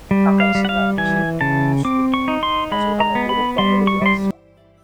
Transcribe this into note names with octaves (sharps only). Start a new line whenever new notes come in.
G3
F5
G3
F#5
F5
E3 G#5
C#3 A5
C4 D6
C#6
D#4
C6
G#3 B5
A#5
B3
B5
G3 C6
C#6
G3 C6